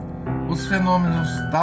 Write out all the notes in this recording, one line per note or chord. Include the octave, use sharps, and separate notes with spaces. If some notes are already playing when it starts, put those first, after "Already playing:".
Already playing: F#1 E2 B2
C2 C3 E3
G6
F#6
E1 E2 B2 E6
F#6
G6
F#6